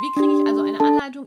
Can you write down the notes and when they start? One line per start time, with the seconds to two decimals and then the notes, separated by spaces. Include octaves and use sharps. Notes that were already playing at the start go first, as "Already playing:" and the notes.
Already playing: C6
0.17 D4 G4
0.80 D4 A4 A5